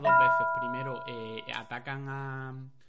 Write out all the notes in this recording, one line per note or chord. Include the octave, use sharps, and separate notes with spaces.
E5 B5 F6